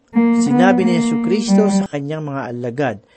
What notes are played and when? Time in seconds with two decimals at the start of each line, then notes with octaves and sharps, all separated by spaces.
0.15 A#3
0.49 B3
0.81 A#3
1.48 G3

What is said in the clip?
Sinabi ni Yeso Kristo sa kanyang mga alagad